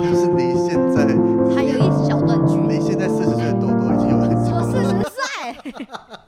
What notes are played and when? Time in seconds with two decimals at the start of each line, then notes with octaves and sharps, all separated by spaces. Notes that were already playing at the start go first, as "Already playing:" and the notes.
Already playing: F3
0.12 F3
0.33 F3
0.54 F3
0.75 C4
0.96 A2
1.17 F3
1.38 C4
1.59 A3
1.80 G1
2.01 G2
2.22 E3
2.43 G1
2.63 A3
2.85 A3
3.06 A3
3.27 A#2
3.48 G3
3.68 A#3
3.89 A#1
4.11 A#2
4.31 A#2
4.52 A#3
4.73 G3